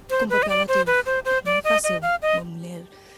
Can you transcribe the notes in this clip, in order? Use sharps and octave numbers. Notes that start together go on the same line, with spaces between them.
C5
B4
D#5
D5
C5
B4
C5
C5
D5
D#5
D#5
F5
D#5